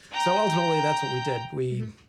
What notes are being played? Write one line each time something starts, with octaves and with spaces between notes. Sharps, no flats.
G5 A#5 G6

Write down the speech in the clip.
So ultimately, that's what we did. We